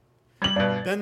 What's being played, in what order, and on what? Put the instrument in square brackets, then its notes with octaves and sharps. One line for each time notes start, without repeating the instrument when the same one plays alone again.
[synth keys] G3 [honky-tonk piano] G#6 F#7
[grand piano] G2 B2 [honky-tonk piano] D5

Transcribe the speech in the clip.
Then